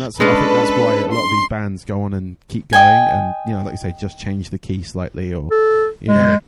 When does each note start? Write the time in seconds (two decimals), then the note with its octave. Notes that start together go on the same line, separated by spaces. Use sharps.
0.20 G#3 C#4 D4 A4 B4
1.12 C6
2.73 D#5 G5 G#5
5.51 A4
6.08 G#3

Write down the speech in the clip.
that's I think that's why a lot of these bands go on and keep going, and you know, like you say, just change the key slightly, or you know, Yeah.